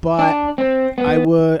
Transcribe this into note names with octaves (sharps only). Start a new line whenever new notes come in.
D4
C4
B3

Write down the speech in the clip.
but I would